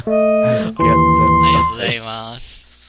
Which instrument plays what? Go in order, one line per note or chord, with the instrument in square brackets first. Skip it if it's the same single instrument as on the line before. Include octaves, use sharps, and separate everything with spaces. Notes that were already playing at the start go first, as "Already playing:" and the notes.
[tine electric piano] A3 [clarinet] D#5
[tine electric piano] D#2 E3 [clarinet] C6